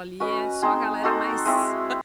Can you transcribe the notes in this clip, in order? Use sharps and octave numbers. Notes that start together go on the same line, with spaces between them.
C#4 F#4 B4 D#5
C4 D#4 G#4 C5
D#4 F#4 A4 C5
G#3 C4 E4